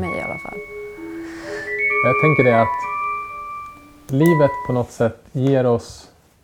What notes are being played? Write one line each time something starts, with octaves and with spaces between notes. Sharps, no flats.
E4 C#6 C#7
G#4 D5
E4
G#4 D5
A6
B6
C#7
G#4 D6 D7
D7
C#6 C#7
D5
A6
B5 B6
G#4 D6 D7
D5 D6 D7
D4
G#4 D5 B5 B6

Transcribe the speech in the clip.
mig i alla fall. Jag tänker det att livet på något sätt ger oss